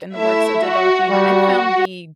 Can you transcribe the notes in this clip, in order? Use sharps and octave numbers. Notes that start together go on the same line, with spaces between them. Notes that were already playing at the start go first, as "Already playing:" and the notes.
A3 E4 E5
F#4
G3 F#4